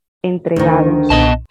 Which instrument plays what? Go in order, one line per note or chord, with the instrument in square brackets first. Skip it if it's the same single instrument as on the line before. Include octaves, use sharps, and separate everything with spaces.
[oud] D2 D#3
[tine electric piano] B1 A#2 [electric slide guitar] B3 D#5 A5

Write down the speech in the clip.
entregados